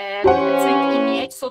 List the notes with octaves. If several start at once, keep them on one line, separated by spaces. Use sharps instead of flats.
E3 C#4 G4 C5 F#5